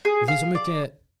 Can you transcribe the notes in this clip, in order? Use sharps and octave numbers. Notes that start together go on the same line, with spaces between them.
G#4
F5
D5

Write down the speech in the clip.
det finns så mycket